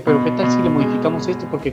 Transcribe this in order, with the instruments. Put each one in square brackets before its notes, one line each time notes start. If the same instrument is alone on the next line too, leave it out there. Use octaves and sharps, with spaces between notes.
[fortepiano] B2
B2
G#3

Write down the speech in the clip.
pero ¿qué tal si le modificamos esto? Porque